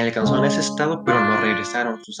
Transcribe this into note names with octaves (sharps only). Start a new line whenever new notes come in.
C#3 G#3
D4 F4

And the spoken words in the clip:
alcanzaron ese estado, pero no regresaron sus